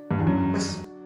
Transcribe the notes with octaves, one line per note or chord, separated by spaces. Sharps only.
G2
E2
F#2